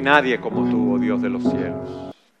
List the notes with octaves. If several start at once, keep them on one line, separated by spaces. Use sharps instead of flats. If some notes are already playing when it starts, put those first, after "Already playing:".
Already playing: F#2 E3
E2 B2 F#3
G#1 F#2 C#3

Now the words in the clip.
nadie como tú, oh Dios de los cielos.